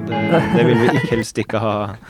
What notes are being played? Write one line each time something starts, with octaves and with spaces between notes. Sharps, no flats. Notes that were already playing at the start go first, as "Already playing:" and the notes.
Already playing: G#2 E3 G#3 C#4 E4
G#4
A4
A#4
B4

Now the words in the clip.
Det, det, vil vi ikke helst ikke ha,